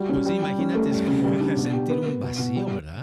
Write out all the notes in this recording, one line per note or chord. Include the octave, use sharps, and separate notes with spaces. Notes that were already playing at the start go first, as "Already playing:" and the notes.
Already playing: G3 F#4
C#4
G3
G3
C#4
A3
G3
C#3
G3
D4
B2
G4
B3
B3
B2
B2
G3